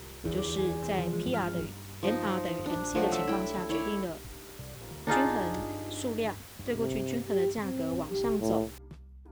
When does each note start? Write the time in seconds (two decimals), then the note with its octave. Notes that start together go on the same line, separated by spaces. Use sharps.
0.25 E2
0.38 D5
0.58 G#5
0.82 C4
0.98 F3
1.12 G#3
1.34 F6
2.03 F3 D#4
2.66 D4
2.95 F3 F#3 A3 F#4
3.12 E5
3.28 E4 G5
3.69 E4 C#5 D5
5.07 D4 D#4 F4 G#4
6.73 C3
7.27 G4
7.62 C4
8.09 G4
8.40 A2